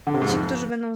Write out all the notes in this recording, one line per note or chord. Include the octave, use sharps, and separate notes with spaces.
D3
C3
G#2
F2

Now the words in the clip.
ci, którzy będą